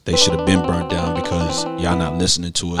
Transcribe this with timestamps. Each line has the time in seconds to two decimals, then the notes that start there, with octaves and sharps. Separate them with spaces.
0.13 C4 B4
0.21 D4
0.30 C4
0.39 D4
0.47 C4
0.56 D4 F#4
0.64 C4
0.73 D4
0.81 C4
0.90 D4
0.98 C4
1.02 B3 D4
1.16 C4
1.24 D4
1.32 C4
1.41 D4
1.46 E3 C4
1.58 D4
1.66 C4
1.91 B3 E4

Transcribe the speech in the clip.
They should have been burnt down because y'all not listening to us.